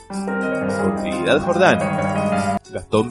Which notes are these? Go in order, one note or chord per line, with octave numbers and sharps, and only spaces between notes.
G3
C4 A#4
D#3 D#5
C#5
G2 C5
A#4
G3 G#4
C4 D#4
D#3 F4
G2
G#3 G5
F5
G2 D#5
D#3 C#5
G2 C#5
G#3 D#5
G2 F5